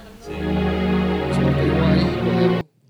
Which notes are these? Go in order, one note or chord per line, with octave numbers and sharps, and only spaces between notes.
D#2 D#3 F#3 G#4
D#2 C#3 F#3 D#4
F4
A#2 F3 F#4